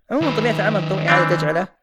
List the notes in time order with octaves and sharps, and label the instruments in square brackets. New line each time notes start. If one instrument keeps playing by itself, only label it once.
[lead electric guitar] D#3 B4
[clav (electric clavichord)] E3 C4 D4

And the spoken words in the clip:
عموما طبيعة العمل التطوعي هذه تجعله